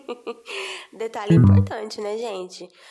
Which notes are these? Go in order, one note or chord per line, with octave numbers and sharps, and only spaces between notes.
E3
B2
G2